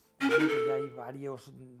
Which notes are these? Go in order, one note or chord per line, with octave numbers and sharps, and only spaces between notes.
C#4
A#4
D#4
A4